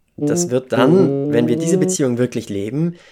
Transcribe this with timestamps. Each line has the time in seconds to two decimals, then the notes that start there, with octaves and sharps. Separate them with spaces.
0.22 D3
0.33 F3
0.76 C3
0.87 B2
0.98 C3
1.09 C#3
1.25 D3
1.41 D#3
1.58 E3
1.74 F#3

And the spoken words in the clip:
Das wird dann, wenn wir diese Beziehung wirklich leben,